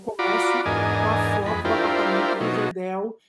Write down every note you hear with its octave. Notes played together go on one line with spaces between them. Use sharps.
F4 F#4 D5 A#5 B5 D6
E2 G#2 D4 A#4 D#5 G#5
F2 G#3 B5
D4 E4 F4 G4 A#4 C5
B2 F#3 D#4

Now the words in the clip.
começo com a foto do apartamento do Gedel